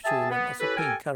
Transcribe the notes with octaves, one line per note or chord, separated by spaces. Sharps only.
G4 G#4 E5 G#5 A5
B3
C#4 E4 G4 A4 B4
G4 A4 A#4 G5 G#5